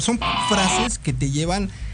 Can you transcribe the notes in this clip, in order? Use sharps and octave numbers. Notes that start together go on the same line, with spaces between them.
F2 A#2
B5
E3 F#3
D3 F#4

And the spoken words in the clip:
Son frases que te llevan...